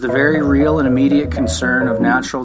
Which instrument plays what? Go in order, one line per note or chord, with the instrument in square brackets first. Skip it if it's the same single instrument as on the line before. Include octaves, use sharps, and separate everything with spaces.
[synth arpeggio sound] B2 B4 D#5
F#3
B4 D#5
E2
C#5 E5
E2
B2 B4 D#5
F#3
B4 D#5
E2
C#5 E5
E2
F#3 B4 D#5
A#2 A#4 C#5
F#3 C#4 E4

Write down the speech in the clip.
the very real and immediate concern of natural